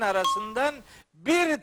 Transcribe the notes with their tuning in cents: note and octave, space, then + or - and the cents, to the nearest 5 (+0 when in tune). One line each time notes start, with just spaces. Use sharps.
C#6 -40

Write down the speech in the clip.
arasından bir